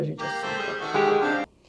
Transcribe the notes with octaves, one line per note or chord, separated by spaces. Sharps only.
A#3 G4
A3 C4 C5
G3 G#4
D#3 A3 F#4
G#3 G4
C4 D4 G4 F5